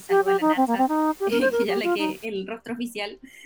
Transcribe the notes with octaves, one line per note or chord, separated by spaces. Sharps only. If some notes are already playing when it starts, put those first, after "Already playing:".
G4
G4
D#4
C4
A#3
C4
D#4
G4
A#4
C5
A#4
G4
F4
D#4